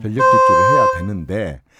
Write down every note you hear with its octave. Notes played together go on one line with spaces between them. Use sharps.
C5